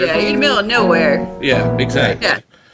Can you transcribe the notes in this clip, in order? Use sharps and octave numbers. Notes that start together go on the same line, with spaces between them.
G#3 E4
F#3 A#3 G#5 A#5
A#1 E3 B3 E4